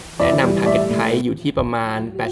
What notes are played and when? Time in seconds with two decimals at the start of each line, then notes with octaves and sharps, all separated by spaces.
0.20 E3 D5 E5
0.43 G3
0.66 A2 D5 E5
0.89 A2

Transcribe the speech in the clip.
แนะนำ target price อยู่ที่ประมาณ